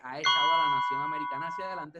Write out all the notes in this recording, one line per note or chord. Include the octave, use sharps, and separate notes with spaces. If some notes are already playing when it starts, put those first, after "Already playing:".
B5 C#6 F#6 C7